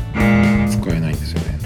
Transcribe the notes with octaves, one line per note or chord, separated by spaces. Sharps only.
A#2 G#3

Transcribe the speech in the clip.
使えないんですよね。